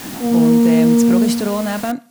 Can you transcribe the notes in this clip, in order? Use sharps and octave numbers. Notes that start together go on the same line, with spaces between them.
A#3